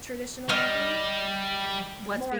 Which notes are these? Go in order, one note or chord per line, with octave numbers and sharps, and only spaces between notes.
G3 D#5 F6